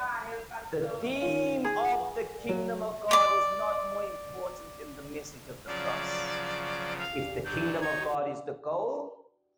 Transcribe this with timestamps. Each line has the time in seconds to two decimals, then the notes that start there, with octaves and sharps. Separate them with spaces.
1.21 D#3 F4
1.64 G#4
2.49 F#3
3.11 D5 D6
5.67 C#3 F3 F#3 D5
6.99 F5
7.44 D3 F#3 D4 G6
7.82 D#4 C#5 G#6